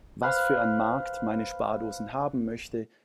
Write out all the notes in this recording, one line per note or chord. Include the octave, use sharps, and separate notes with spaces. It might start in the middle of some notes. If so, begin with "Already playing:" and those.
B4 C5 F5 B5 F6 F#6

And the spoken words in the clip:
was für einen Markt meine Spardosen haben möchte,